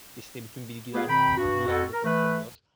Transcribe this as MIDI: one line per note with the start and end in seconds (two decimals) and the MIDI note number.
0.94 1.02 57
0.94 1.02 59
0.94 1.02 65
0.94 1.02 67
0.94 1.02 68
0.94 1.02 71
1.08 1.36 47
1.08 1.36 51
1.08 1.36 60
1.08 1.36 79
1.08 1.36 83
1.37 1.65 43
1.37 1.65 66
1.66 1.84 41
1.66 1.84 66
1.66 1.84 69
1.93 2.02 70
2.04 2.39 52
2.04 2.39 57
2.04 2.39 71